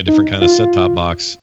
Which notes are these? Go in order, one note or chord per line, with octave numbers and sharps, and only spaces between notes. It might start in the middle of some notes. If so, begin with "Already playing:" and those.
D#4
F4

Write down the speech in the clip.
a different kind of set top box.